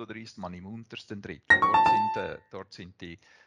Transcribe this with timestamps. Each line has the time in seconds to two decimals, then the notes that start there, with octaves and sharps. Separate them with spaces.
1.50 A#6
1.62 C#6
1.74 A5
1.86 A5